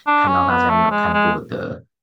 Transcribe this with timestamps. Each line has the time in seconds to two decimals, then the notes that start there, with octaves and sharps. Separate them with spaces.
0.07 D4
0.28 C#4
0.50 B3
0.70 A3
0.91 G#3
1.14 G#3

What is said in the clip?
看到大家没有看过的